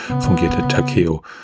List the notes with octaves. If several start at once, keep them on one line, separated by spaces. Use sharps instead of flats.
C#3 B3
D3
D3
C#3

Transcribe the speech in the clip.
fungierte Takeo